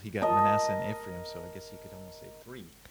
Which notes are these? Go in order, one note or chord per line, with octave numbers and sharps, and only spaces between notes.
A#4 D#5 A5